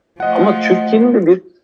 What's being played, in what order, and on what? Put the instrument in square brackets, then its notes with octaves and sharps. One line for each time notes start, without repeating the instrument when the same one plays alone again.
[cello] F3 A3 [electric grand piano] D#5 F#5